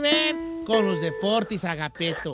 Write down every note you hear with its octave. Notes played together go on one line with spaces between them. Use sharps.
E4
A4 B4